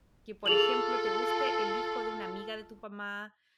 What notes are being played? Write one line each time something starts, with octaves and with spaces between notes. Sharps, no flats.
F4 G#4 A4 F7 F#7